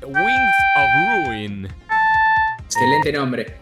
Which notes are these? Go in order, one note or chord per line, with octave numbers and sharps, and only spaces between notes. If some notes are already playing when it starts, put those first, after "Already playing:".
G5
A5
A#5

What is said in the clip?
Wings of Ruin. Excelente nombre.